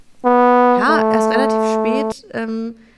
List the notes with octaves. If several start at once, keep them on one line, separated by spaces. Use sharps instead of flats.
B3
A3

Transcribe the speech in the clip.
ja, erst relativ spät ähm,